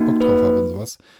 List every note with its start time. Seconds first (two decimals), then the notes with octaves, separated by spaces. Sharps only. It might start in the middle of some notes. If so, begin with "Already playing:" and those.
Already playing: A#3 D#4 F#4
0.21 B4